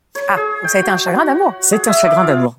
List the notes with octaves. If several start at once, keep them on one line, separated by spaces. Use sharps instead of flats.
C#5
G#4
G5
F#4
F#4
G#4
E5
D6
F4